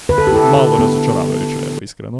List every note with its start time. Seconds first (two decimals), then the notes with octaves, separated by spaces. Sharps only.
0.09 D3 B4
0.18 A4
0.27 G4
0.32 E4 A4
0.55 D3
0.79 B3